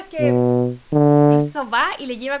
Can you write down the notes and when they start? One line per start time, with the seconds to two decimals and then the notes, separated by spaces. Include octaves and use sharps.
0.20 B2
0.93 D3